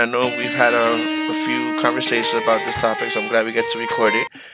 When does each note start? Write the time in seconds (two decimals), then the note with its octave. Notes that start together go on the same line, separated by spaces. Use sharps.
0.24 D4
0.44 D4
0.58 D#4
0.64 D4
0.78 D4
0.85 D#4
2.07 G4
2.16 A4
2.22 A#4
2.37 A4
2.48 F#4
2.53 G4
2.68 G#4
2.99 G4
3.60 A#4
3.91 A#4
4.06 C5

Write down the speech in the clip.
I know we've had a, a few conversations about this topic, so I'm glad we get to record it.